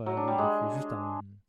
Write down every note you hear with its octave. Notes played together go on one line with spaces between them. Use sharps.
F#3
D4
G3
G#3